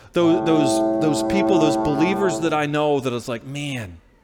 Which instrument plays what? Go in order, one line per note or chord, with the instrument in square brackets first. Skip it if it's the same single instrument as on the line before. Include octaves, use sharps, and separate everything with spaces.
[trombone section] C2 A2